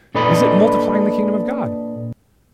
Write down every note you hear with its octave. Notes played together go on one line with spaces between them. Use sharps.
A#2 D4 A4 B4 D#5 B5